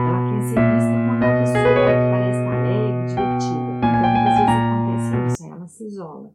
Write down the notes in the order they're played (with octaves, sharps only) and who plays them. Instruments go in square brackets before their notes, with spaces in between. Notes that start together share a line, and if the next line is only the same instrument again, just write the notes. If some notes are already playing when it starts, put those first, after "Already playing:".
Already playing: [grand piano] B2 B5
A#2 E5
B2 D#5
G#4
B4
C#5
B2 D#5
B2
B2 G5
A#2 G#5
G#5
G5
G#5
G5
G#5
A#2 A#5
B2